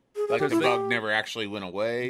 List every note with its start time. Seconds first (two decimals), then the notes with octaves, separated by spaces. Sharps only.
0.16 G#4
0.28 G#4
0.39 G4
0.51 E4
0.62 G4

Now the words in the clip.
like the they- bug never actually went away.